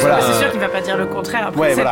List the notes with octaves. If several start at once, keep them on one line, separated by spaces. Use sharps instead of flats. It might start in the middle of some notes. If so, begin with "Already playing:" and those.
Already playing: G2 F3 C5
A#4
C5
A#4
A#4
C5
G2 D#3 A#4
F4